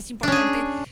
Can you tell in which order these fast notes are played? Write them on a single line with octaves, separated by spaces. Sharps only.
D4 C#4 G#4